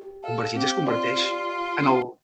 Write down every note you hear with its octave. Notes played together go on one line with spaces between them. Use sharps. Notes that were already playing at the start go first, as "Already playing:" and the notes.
Already playing: G4
A4 F5
C4 G4
F4 D5
G4
F5
C4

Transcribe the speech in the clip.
Convergència es converteix en el